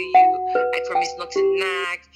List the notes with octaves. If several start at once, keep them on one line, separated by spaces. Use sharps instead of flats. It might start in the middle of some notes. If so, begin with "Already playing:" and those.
Already playing: F#4
F#5
B4
G5
G4